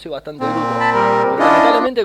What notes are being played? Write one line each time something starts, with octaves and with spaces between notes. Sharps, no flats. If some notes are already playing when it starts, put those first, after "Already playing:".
A#2 C4
A5 B5
G3 A#4
C#4 D4 E4 F4 D#5